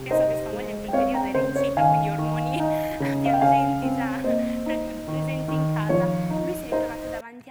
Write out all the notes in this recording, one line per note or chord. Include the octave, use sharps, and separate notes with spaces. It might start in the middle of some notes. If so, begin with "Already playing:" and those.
Already playing: C3
D#4 C5 D#5
G#3
G5
C4 C#5 F5
G5 A#5
C#3 C5
C#5
D#3 F5 G#5
D#3
D#4
C#3
F5
G5
C#3 F5 G#5
C4
A#3 C5 D#5
D#4
D#3
D#3
F3 C#5
D#4
D#4 C5 D#5